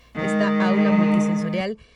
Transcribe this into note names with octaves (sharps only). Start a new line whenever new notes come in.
D#3 G#3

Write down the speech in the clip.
esta aula multisensorial